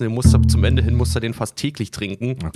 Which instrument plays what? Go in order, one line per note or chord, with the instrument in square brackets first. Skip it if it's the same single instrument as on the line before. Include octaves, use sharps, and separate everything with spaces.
[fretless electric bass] E2 B2 A3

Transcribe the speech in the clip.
Und den musste zum Ende hin musste er den fast täglich trinken.